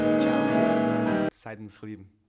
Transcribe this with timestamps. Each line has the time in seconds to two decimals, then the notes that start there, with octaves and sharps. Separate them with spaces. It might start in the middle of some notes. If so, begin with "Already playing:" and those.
Already playing: A#2 D#3 G#3 B3 D#4
0.18 C#4
0.26 D#4
0.32 C#4
0.48 A#2 E3 G#3 B3 E4
1.06 D#3 G3 B3